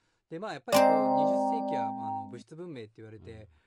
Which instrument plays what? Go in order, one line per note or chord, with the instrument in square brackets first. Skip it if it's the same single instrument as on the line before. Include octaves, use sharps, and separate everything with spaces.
[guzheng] G#3 C4 C5 [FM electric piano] D5 [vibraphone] G5 A#5